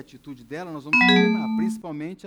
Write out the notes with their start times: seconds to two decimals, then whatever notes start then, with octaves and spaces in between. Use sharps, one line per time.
0.93 B3
1.01 F#3
1.09 G#4
1.16 A3